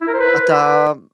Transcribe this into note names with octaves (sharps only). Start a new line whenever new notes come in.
E4
A#4
C5
B4